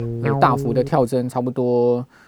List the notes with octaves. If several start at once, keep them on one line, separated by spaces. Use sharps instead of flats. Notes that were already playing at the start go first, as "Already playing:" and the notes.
Already playing: A#2
C#3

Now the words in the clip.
呃大幅的跳增，差不多